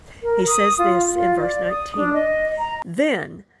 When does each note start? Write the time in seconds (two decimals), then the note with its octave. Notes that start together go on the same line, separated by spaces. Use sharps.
0.23 A#4
0.47 D#6
0.79 F4
1.14 F4
1.40 D5
1.69 D#6
1.96 D4
2.14 D#5
2.58 A#5